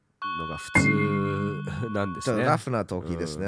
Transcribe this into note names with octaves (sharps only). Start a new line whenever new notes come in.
C#6 F#6 G7
D3 G3 C7